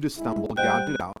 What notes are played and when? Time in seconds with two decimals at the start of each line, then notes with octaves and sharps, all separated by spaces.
0.16 G#3 E4
0.57 G3 C5 D#5 F#5 G5 F#6